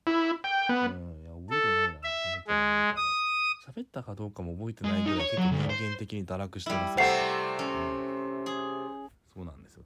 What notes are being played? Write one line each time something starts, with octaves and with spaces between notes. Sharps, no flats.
E4
G5
B3
A4
E5
G#3
D#6
G#3
D#4
C#5
F#3
D2
C5
G3 E4
C3 A3 C4 C5 F#5 C7
C#4
G#4